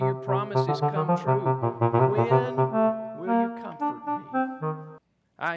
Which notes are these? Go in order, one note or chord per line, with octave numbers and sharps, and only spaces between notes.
C3
C3
C3
D3
D3
D#3
F3
C3
C3
A#2
A#2
A#2
C3
A#2
C3
C3
A3
A#3
D4
D4
C4
D#3